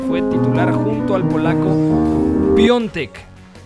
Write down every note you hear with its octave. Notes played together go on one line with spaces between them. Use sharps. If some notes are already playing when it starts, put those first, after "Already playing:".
Already playing: C4
G#3
B2
D#4
D4
B3
D#3
D#3
D#3
D#2
F1
G3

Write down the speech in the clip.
fue titular junto al polaco Piontek.